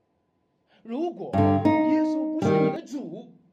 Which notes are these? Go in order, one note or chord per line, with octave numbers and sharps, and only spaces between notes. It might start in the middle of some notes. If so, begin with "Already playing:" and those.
G2 D3
D#4
D#3 G3